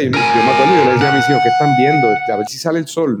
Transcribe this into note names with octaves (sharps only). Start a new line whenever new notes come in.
A#4 G#5
F#5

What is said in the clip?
Y yo me acuerdo, yo le decía a mis hijos, ¿qué están viendo? A ver si sale el sol.